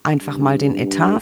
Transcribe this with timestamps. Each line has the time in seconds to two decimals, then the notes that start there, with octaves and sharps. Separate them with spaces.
0.22 G2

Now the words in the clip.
einfach mal den Etat